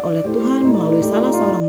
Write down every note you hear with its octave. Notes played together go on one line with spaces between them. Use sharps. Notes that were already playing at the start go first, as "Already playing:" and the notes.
A2 G4
A2 D#4
A2 G4
F4
D#4
F4
A2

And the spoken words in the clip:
oleh Tuhan melalui salah seorang